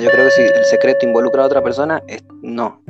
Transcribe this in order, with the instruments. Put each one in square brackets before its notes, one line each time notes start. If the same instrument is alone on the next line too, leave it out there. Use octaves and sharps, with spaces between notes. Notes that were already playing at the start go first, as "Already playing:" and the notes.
[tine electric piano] C#5 A6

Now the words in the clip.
Yo creo que si el secreto involucra a otra persona, es- no.